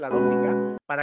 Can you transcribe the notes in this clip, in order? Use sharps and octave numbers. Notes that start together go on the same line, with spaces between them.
B2 G#3 C#4 F#4 B4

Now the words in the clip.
la lógica para